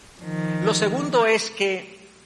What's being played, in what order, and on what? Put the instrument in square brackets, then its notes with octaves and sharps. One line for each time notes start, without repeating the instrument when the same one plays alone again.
[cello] D#3 F3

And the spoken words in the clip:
Lo segundo es que